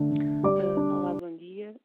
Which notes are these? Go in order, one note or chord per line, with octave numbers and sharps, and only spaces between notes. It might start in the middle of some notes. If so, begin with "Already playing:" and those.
Already playing: D3 A3 D4
D3
G3 D5 D6
D4